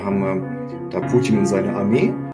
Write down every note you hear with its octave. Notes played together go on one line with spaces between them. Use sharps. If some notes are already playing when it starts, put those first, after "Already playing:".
Already playing: B3
C#3
B3
F3
C#3
F3
B3
C#3